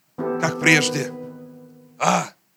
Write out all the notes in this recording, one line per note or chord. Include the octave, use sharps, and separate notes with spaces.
E3 B3 C4 E4 G4 A4
D#3 B3 B4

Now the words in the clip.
как прежде. А,